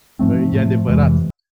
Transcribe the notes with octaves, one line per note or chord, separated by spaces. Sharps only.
G#2 F3 A3 C4
A2 F3 A3
F2 C3 E3 G#3